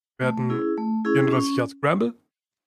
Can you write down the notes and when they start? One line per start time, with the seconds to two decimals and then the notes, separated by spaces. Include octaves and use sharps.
0.22 A3
0.50 C#4 E4 G#4
0.77 A3
1.05 C#4 E4 G#4
1.32 C#4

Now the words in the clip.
Werten 34 Yards Scramble.